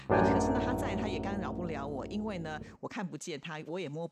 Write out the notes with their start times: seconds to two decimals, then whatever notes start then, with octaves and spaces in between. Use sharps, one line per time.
0.10 A1 F#2 D4 G5 G#5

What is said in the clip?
呃，可是呢，它在，它也干扰不了我，因为呢，我看不见它，我也摸。